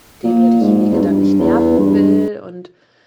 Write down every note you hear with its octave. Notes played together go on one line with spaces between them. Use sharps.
A#2
G#2
E2
G2
E2
G2